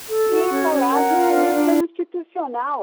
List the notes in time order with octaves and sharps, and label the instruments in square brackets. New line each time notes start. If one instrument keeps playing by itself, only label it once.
[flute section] A4
F#4
C#4
C#4
A#4 F#5
F4
D4
D4